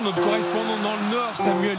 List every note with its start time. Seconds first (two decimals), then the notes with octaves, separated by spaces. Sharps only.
0.17 F3
1.39 G3
1.45 F3